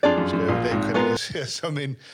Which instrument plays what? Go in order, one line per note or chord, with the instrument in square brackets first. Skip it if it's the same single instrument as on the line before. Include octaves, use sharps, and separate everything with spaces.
[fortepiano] F2 [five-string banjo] D4 F4 G#4 D5
[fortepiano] F#2
F#2
A#1 A#2
G#1 G#2
[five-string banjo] G#3 B3 F4 A#4